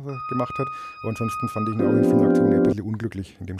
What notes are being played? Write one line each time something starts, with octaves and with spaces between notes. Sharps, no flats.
D#6
F3 B3 C4 D4 F4 G4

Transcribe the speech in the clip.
was er gemacht hat, aber ansonsten fand ich ihn auch in vielen Aktionen eher ein bisschen unglücklich in dem